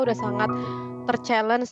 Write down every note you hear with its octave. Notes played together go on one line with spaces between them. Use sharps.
B2 A#5
B5
B2
B5
B2 C#6
D#6
B2 C#6